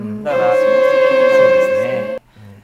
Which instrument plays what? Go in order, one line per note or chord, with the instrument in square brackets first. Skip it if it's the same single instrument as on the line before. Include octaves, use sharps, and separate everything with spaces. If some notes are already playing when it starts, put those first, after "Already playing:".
[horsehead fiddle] C5 C#5